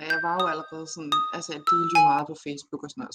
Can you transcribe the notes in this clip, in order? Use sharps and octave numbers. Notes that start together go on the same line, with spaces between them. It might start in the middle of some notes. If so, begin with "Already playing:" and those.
G6
D#6
D#6
E6
G#5